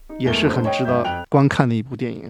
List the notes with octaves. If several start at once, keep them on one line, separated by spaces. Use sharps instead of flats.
D#4
E2 G#3 A3 A#4 G7
F1 D4 C5
C#5 D#5 G5
G#1 F#2 E5 G6
F2 G5 F#6 F7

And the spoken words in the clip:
也是很值得。观看的一部电影。